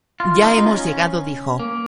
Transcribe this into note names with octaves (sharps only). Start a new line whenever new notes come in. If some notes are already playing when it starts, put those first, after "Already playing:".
F4
D#4
F4
D#4
C#4
A#3